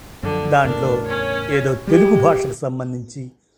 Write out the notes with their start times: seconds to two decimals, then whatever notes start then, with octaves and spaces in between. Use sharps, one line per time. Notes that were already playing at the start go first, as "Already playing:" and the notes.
0.23 F#2 D3 F3 D5
0.64 E2 A2 C#3 D4 A#4
1.05 C#4 C#5
1.87 G3 G#3 G4